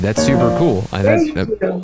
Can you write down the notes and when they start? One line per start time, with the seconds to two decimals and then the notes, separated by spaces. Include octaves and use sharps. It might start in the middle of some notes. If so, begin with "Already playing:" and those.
0.17 D#2 C#5
0.34 F3
0.40 D5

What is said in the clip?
That's super cool. Thank that, you.